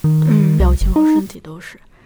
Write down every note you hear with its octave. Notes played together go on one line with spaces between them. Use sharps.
D#3
C2
F#1
D#4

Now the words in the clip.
对嗯表情和身体都是。